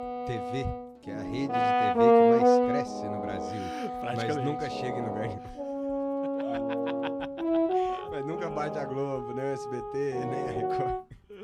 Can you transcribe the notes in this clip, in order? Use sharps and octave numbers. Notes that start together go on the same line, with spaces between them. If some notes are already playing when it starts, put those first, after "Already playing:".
Already playing: B3
F#2 E3 G#3 C#4
B3
A#3
B3
D#2 D#3 G#3 B3
D#2 C#3 G#3
C#4
A#2 A#3
E4
F#4
G#4
D#2 D#3 G#3
D#2 D#3 F#3 A#3 F#4
F#4